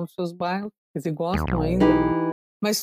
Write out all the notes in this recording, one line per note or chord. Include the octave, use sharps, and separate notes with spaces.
D#2
B1
E3 D#4 G4